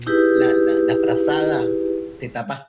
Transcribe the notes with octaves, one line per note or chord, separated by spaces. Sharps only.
D#4 E4 G4 G#4 B4